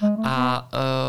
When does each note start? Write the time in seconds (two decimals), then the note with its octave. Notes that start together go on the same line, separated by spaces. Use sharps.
0.02 G#3
0.17 A3
0.32 B3